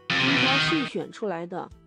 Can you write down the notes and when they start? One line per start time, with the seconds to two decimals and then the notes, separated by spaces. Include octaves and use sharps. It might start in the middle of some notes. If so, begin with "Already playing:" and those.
0.10 F2
0.19 C3
0.28 E2
0.36 B2
0.45 D#3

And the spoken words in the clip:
精挑细选出来的